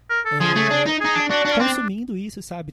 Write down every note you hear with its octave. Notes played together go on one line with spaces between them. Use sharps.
A#4
A4
F3 G#4
A3
D4
D#4
D#4 G#4
D4
D4 F#4
D4
C#4
C4 D4